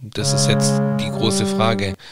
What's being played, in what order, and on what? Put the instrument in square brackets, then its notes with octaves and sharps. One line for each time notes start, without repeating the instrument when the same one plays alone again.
[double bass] C#3 G#3
G3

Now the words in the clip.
Das ist jetzt die große Frage.